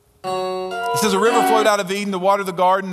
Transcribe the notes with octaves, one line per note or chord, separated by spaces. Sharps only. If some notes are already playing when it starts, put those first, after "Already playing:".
F#3 C#5
A#4 F5 B5
C#4 F#4 G4 E5 F#5